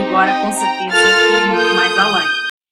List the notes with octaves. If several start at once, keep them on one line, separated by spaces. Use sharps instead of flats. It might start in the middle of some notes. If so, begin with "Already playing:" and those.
Already playing: C4 D#4 G4
D#5 G5
G5 A#5
A#3 F4 A4 F6 A6
D#6 G6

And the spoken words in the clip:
agora, com certeza, ir muito mais além.